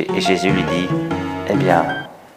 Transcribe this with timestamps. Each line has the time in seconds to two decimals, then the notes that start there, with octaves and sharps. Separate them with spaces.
0.09 F#3
0.25 F5
0.49 D#2
0.68 C#5
0.90 E3
1.11 F#2
1.54 C#3
1.71 F#5
1.89 G6